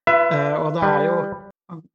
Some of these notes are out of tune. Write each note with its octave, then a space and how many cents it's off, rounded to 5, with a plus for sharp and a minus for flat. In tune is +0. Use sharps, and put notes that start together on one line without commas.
F4 -35 B4 +0 E5 +25
G3 +20 B4 +0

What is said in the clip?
Eh, og det er jo